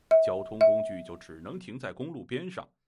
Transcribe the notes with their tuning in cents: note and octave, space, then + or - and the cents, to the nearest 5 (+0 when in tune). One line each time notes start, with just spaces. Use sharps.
E5 -35
E5 -25